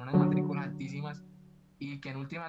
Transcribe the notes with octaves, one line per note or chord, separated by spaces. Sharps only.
D3 F#3